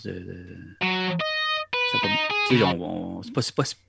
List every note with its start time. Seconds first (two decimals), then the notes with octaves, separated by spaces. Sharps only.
0.82 F#3
1.20 D#5
1.74 B4
2.04 D#4
2.30 G#4
2.51 C#3